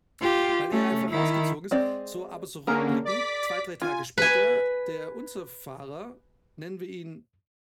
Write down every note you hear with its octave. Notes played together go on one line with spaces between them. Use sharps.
F4 G4
A3 C#4
D#3 E4
G#3 C4 D5
D3 A#3 C#4 G#4 A#4 A#5
D5 D6 B6
F4 G#5
B4 G#5